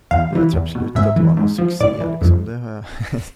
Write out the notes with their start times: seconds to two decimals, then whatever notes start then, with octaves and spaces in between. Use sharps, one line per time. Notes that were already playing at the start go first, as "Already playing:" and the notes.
0.11 E2 F5
0.32 C3 E3
0.53 E2
0.75 B2
0.95 G#2 E5
1.16 E3
1.37 G#2
1.58 F3
1.81 A2 D5
2.01 E3
2.22 F2